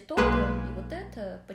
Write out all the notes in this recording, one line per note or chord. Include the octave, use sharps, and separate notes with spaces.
B1 G#3 A#3 B4